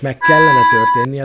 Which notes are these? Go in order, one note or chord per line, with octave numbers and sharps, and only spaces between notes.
B5 G#6